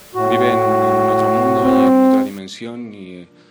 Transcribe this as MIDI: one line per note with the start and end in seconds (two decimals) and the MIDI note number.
0.15 1.88 45
0.15 1.88 66
1.61 2.23 60